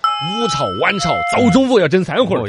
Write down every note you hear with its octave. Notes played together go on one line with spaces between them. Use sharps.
G#5 E6
F5